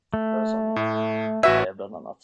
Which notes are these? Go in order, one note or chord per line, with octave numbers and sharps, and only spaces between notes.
A3
A2
A1 F#4 B4 E5 G#5